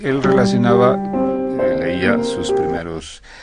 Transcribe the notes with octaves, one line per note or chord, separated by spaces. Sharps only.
G3
G4
C4
C5
A#3
G4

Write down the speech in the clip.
él relacionaba, leía sus primeros